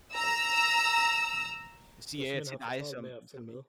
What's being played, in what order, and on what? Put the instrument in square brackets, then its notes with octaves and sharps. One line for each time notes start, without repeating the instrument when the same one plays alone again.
[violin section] A#5 E6